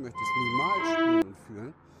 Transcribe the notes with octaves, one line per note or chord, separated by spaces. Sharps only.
C6
E4